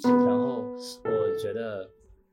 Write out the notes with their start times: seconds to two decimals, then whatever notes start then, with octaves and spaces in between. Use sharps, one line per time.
0.04 B3
1.05 A4